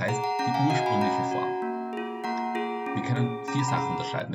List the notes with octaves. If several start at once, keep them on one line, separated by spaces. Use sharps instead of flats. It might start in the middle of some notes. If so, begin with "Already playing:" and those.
G#4 F#5 A#5
F#5 A#5
C#4 F#5 A#5
F5 G#5
F#4 D#5 F#5
G#5 B5
C#4 F#5 A#5
F#4
A#3
F4 G#4
A#3 F#5 A#5
F4 G#4
C#4
G#4
C#4 A#5
B5
F#5 A#5
G#4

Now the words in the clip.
heißt, die ursprüngliche Form. Wir können vier Sachen unterscheiden.